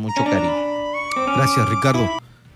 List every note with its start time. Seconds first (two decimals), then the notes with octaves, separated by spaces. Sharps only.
0.08 A#5
0.17 C#4
0.26 D4 A#5
0.37 A#5
0.48 B5
0.94 C#6
1.10 D6
1.16 C4
1.27 C#4
1.94 E4 B5